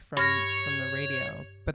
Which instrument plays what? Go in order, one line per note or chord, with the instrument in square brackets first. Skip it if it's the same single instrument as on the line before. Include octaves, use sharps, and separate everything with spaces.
[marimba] G2 F6 A#6 [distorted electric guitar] C#5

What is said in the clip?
from from the radio, but